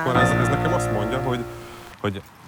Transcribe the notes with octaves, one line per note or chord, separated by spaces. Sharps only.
A#1 D#6 A6